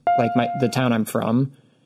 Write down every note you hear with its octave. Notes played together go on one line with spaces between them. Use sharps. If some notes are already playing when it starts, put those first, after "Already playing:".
F5